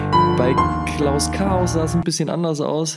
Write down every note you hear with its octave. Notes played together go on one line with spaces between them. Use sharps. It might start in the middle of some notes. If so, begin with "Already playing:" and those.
Already playing: G1
F3 B5
D#2 C6
D#2
A#1